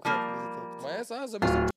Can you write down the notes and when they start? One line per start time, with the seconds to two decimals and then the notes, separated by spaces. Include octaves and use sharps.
0.05 F3 G3 A#3
1.42 D1 F4